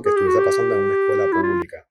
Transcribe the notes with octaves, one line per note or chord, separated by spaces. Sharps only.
G#4
G4
F#4
G4
E4
F4